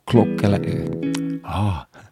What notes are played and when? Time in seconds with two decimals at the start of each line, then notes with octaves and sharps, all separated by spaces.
0.15 E2 G3 B3
0.49 D2 C3
1.03 E3 C#4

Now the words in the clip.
klok, oh,